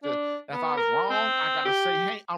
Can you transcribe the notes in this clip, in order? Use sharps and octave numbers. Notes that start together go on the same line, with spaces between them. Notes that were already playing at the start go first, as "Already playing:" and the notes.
D4
B3
A#4
C4
G4